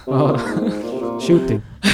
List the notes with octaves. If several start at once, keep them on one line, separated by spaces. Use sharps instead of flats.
C3
A#2
G#2
A#2
C3
A#2
C3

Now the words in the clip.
Shooting,